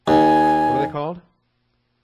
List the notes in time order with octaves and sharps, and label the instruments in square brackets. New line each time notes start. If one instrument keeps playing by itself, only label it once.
[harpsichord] D#2 [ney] G#5